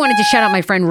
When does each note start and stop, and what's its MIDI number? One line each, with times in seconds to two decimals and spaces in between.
0.03 0.52 80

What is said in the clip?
wanted to shout out my friend